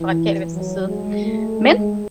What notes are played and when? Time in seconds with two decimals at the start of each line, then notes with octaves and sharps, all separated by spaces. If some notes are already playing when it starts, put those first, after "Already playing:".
Already playing: E3
0.54 F#3
0.88 G#3
1.22 A3
1.57 G#3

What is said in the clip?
fra Radikale Venstre side. Men